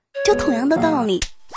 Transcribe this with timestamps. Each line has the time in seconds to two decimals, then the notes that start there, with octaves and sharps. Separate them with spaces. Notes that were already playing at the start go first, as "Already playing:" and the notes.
0.15 C#5
0.31 B2 G#3 B3
0.76 A#1 A#2 F#3 F5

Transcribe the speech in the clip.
就同样的道理。